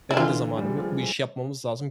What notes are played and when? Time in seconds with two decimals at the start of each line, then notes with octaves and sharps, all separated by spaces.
0.11 E4
0.17 D3 E3 F4
0.57 G3
0.67 G#3
0.77 F3 G3